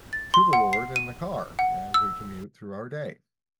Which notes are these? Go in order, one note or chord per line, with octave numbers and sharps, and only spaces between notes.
A6
C6
F#5
C7
D#7
F#5
E6